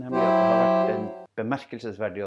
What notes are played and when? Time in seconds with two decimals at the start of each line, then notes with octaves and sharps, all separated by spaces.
0.12 F#3 E4 G4 C5